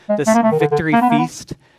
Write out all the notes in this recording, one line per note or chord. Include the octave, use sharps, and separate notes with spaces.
G#3
A3
A#3
A3
D#3
D3
D3
A#3
B3
A#3
B3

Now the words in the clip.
this victory feast,